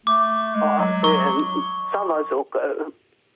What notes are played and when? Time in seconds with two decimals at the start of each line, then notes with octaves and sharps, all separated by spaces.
0.06 A3 D6
0.55 G#3
0.79 F#3
1.04 F#3 C#6